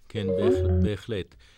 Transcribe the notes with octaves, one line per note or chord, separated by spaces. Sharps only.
A#4
C#5
F#4
F2
F#3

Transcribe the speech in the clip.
כן, נכון? בהחלט.